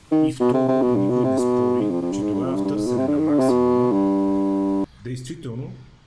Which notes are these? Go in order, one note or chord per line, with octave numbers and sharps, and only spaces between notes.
D#3
B2
C3
C3
B2
G2
B2
C3
B2
G#2
F2
F2
G2
G#2
G2
F2
G2
G2
G#2
B2
C3
D3
D#3
D3
C3
B2
G2